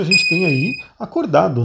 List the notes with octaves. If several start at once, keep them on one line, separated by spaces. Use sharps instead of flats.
D#7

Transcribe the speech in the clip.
a gente tem aí acordado,